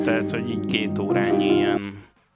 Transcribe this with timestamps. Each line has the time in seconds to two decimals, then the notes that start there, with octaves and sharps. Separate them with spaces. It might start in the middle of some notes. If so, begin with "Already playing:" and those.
Already playing: G2 D#4 G4
0.08 G#1
0.29 D#3
0.50 G#1
0.69 G2
0.89 G#1
1.09 C3 F4
1.30 C#2 D#4 G4
1.50 D#3 F4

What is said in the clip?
tehát hogy így két órányi ilyen